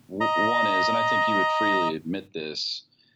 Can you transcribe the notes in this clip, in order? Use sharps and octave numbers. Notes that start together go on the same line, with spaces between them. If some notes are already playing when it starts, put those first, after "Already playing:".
D#5 A#5